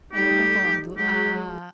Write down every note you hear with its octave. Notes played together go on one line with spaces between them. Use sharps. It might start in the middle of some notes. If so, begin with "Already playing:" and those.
G3 A3 D#4 G4
F#3 G#3 G4